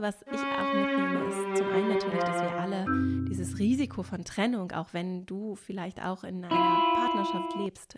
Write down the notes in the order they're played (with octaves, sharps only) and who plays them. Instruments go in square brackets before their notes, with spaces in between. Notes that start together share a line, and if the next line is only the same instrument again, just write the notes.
[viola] C#4
G3
F3
[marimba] F#2 B2 C4 D#4 E6 G6
[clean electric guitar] E4 F4